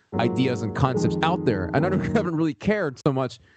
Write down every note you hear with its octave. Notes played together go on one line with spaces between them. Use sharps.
G#2 F#3 A#3 F4
F2 D#3 G#3
F#2 D#3 A#3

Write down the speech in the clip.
ideas and concepts out there. And I don't, haven't really cared so much